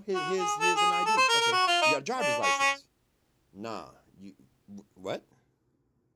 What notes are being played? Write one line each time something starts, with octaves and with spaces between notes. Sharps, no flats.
F#4
G#4
A4
G#4
G#4
A4
C5
A#4
A#4
F#4
F4
D#4
D4
C#4
C#4